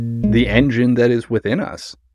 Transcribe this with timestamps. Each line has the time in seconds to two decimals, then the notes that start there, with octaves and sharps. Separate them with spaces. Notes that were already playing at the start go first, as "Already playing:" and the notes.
Already playing: A#2
0.23 A#1 G#3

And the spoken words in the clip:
the engine that is within us,